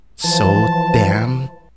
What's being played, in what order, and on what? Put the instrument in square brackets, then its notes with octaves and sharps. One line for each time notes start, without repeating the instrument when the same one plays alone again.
[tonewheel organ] E3 F3 [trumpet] A5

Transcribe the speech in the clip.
so damn